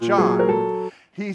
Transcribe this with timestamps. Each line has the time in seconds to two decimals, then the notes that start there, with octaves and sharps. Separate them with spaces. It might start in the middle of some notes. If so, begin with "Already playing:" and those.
Already playing: A#2
0.18 F#3 G#4
0.39 A#4
0.48 F#3 A4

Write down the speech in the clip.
John. He